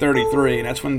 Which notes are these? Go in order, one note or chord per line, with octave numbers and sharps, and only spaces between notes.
A4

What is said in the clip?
33. And that's when